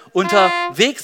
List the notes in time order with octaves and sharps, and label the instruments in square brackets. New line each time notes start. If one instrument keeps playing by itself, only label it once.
[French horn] F4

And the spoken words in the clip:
unterwegs